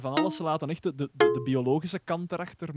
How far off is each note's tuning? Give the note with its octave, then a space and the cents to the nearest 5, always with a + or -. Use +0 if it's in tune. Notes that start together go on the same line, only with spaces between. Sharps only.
D#4 +0 E5 -5 A#5 +0
F4 +0 G#4 +35 C6 +0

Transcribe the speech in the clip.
van alles. Ze laten echt de, de, de- biologische kant erachter,